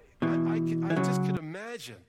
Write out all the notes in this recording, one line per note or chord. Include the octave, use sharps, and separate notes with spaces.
B2 E3
E3
C#3 F#3